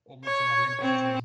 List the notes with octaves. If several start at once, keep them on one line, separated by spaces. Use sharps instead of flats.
C#5
C4